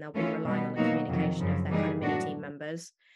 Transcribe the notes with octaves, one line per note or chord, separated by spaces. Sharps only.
E3 A3 C#4 F4 A4
B2 G3 B3
B2 F#3 A#3 D#4 F#4
F2 C3 D#3 F#3
F#2 C#3 F3
E3 G3 A#3 D#4 G#4
A2 F#3 B3 D4 F#4